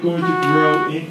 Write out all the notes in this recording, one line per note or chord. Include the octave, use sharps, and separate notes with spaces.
F#4